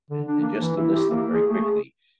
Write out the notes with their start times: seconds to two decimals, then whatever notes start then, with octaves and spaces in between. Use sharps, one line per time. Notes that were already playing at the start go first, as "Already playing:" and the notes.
0.11 D3
0.26 D4
0.41 A#3
0.60 E3
0.77 E4
0.95 G4
1.10 A#3
1.32 G#4
1.47 A3
1.64 G#4